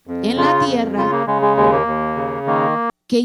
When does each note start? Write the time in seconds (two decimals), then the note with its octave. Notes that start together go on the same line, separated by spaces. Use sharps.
0.07 F2
0.37 C#3 F4
0.67 F2
0.97 C#3 F4
1.12 A#3
1.27 C#3 G#3
1.42 G#3
1.57 D#2 G#3
1.72 A#3
1.87 D#2
2.16 C#3
2.47 D#3 A#3